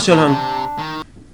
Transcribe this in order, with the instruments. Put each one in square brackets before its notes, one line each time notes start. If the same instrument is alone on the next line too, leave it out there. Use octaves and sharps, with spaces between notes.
[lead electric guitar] A#2 [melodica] D4
[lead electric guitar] C3
D#3